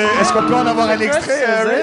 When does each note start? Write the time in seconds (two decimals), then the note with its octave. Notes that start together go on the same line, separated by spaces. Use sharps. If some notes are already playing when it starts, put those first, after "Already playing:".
0.05 C6
0.11 A3 C#6
0.27 D#6
0.39 D#3 E6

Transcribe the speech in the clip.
que- Est-ce qu'on peut en avoir un extrait, euh?